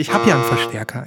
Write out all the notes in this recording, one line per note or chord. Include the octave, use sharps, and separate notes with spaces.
A#2